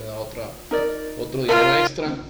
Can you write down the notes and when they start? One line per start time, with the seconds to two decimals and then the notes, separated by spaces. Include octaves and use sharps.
0.71 D#4 A#4 D5
1.48 F4 A#4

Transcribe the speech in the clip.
me daba otra, otro dinero extra.